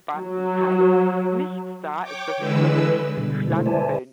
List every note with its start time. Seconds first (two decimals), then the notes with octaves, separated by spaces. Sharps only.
0.17 F#3
2.02 C#5 G5 D6
2.37 D3 E3 G#3 B4 E6
3.17 B2 D3 G3
3.50 D3 G#3 A3 E4 C5
3.66 B4 C5 D5 E5 G#5 A5